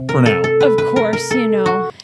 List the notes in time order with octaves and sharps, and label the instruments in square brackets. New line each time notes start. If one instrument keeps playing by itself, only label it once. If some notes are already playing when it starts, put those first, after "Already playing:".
Already playing: [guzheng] C3
A#4
A4
A4
B4
B4
A#4
A#4
A4
F#4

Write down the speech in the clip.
For now. of course you know